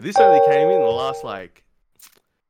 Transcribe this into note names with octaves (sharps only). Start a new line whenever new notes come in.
A#4 C#5 G5